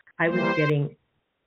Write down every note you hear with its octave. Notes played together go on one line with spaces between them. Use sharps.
E3 G3 A#3 C5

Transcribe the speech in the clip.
I was getting